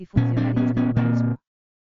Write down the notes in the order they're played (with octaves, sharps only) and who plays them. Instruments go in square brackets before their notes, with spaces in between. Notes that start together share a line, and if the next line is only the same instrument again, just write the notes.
[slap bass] A#2 B3 C#4
C4 D4
B3 C#4
B3 C#4
A#2 A#3 C4